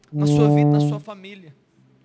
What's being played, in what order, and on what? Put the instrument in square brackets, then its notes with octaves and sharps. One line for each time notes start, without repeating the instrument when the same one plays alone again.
[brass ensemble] D3